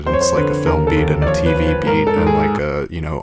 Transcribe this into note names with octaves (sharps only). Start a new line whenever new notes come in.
F2 C5
C#5
C5
D3 B4
D#2 A#4
A4
D#2
D5
F3 C#5
B4
F3
B4
G#2 A#4
A4
G#2
G#4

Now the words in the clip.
And it's like a film beat and a TV beat, and like a you know